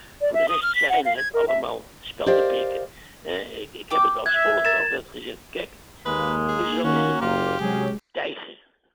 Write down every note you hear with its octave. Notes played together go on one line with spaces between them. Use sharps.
D5
E5
D#6
F6
B6
F#5
F5
G#6
A#4
E5
G4 A#4 C5 D5 D#5 F5
G5 D6
E5 F#6 G#6
A#4 A6 E7
D#2 G#3 A#3 B4
G#4
D#3 C#4 F#4
F#1 F4 G4
C3 F#3 G#3 C#4 G#4